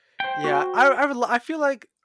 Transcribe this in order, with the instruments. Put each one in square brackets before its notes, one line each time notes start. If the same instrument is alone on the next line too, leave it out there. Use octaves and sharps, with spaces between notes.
[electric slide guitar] C5 G5
[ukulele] F#4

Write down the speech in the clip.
Yeah, I I, I feel like